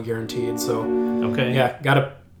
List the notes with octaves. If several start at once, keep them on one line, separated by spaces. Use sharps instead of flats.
A#3 D4 F#4